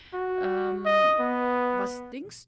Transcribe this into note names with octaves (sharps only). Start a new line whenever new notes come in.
F#4
D#5
B3